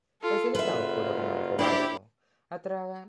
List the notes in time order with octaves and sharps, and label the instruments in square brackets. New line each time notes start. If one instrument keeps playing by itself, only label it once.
[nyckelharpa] F4 A4
[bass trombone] F#1 [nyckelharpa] F4 [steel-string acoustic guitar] B4 E5
[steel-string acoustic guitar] D4 C5 [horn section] E4 G4